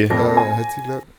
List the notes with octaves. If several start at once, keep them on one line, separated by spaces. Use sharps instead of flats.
F1 F2 A#6
G#5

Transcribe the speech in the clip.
Äh, Herr Ziegler,